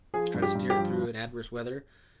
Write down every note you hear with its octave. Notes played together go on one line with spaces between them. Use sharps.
F3 G#4
G2
G4
G2
G4
F3